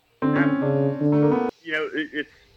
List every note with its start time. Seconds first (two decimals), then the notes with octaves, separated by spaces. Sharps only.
0.22 D3 C4
0.36 C#4
0.62 C#3 D4
1.01 D3
1.12 A3
1.22 A#3
1.32 B3